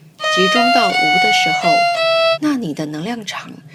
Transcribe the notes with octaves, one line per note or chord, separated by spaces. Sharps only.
D#5
F5
F#5
F5
E5